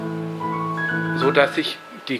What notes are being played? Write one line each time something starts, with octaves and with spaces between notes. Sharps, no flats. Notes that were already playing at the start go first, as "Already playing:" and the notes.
Already playing: A2 E3
A2 E3 B5
C#6
G#6
A2 E3 F#6
F#6
E6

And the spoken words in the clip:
so sich die